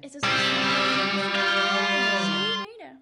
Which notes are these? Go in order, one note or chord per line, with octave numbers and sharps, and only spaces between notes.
C#3 G3 C4
F4